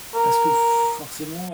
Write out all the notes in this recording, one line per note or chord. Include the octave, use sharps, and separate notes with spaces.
A#4